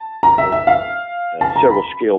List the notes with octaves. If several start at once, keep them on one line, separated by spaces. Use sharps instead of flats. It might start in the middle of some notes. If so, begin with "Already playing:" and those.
Already playing: A5
A#5
E5
E5
F5
A5
A#5
B5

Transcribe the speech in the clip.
of uh, several scale